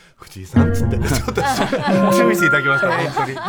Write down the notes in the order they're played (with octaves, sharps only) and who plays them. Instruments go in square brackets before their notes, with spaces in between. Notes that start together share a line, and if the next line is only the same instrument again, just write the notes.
[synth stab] F#2 A#3
C#2 A#2
[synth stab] G3 [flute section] F4 C#5
[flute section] F6